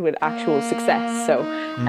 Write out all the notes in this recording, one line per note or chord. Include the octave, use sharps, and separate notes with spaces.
A#3
D#4